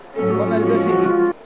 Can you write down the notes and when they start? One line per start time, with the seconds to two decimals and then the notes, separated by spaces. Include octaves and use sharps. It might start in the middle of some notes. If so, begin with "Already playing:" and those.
0.16 A2 F#3 C#4 A4
0.31 F#4
0.46 F4
0.60 F3 G#3 C#4 F#4
0.83 F#4
1.06 F4